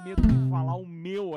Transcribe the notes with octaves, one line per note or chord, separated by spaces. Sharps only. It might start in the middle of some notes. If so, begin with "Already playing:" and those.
B3
A3
C3